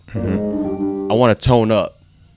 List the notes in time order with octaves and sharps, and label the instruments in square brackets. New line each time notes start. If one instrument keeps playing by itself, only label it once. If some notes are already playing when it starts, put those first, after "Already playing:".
[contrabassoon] A#2
[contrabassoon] G#2 [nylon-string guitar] D#4
[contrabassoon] G2
[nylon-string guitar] G4
[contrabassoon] G2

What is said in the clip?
Mm-hmm. I want to tone up.